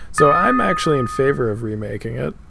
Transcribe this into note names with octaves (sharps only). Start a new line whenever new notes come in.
D#6 A6